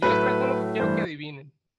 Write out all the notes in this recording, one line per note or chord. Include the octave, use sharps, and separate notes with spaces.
A2 F#3 A3 B4
G2 E3 A3 C5